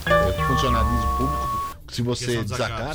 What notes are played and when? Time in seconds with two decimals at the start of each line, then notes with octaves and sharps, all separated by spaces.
0.07 E3 D5 G#6
0.38 D#3 C#6
0.69 C2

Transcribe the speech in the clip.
é, funcionalismo público. Se você desacata.